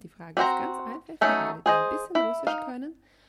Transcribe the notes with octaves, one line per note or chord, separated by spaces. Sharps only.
G3 C4 F#4 C5 A#5
F#3 A3 C#4 D#4
G#4 C5 D#5
E4
D#4 F5